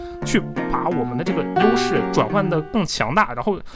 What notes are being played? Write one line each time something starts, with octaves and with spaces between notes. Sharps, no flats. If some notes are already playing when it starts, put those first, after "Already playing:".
Already playing: F4
D2
C3 F3 A#3 D#4
B2
F#3 A#3 C#4
F#4
B2 G4
F#3 A#3 C#4
D#3